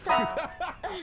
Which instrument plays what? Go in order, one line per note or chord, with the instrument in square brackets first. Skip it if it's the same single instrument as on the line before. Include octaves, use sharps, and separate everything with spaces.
[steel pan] E5 F#5 A#5 B5 D#6